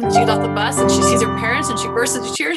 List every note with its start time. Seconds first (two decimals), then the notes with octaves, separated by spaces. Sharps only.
0.03 G2 D3 G3 G5
0.15 F5
0.27 D5
0.77 F2 C3 G3 D5
1.01 D5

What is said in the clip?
And she gets off the bus and she sees her parents and she bursts into tears.